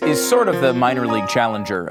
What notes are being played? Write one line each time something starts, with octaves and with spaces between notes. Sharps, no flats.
C4 F4 A#4 C#5
F3
C#4 G4
D5 G#5 A#5 D#6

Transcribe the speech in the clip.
is sort of the minor league challenger